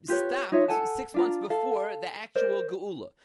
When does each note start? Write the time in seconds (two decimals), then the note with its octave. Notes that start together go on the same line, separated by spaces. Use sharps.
0.08 F4 G4 B4 C#5
0.52 D#4 F4 C#5 E5
0.68 A4 F#5 G#5 A5
1.14 D4 F4 A#5
1.50 A4 F5
2.35 A#4 C5 D5